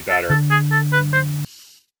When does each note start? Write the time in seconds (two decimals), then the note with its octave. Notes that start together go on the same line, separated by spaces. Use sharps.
0.10 A4
0.30 D3 A4
0.51 G#4
0.72 A4
0.93 B4
1.13 C5